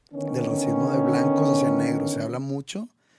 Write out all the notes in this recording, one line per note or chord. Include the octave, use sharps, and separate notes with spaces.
D3 D#3 B3 C#4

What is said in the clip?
del racismo de blancos hacia negros. Se habla mucho